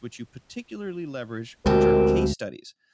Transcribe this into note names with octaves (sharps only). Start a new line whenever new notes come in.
D2 B2 G#3 C4 G4 A#4